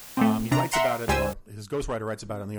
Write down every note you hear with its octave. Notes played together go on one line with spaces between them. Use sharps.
A3 C4
C3 D4 A#5
E5 F#5 A#5 C6
C#2 G#2 G3 C5 G#5 E6